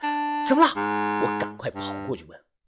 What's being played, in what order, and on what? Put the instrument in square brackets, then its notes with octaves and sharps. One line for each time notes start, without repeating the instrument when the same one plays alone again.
[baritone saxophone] D4
G#2
G2